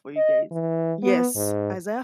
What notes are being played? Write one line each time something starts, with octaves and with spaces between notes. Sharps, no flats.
D#5
E3
B3
G#2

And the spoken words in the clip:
for you guys. Yes, Isaiah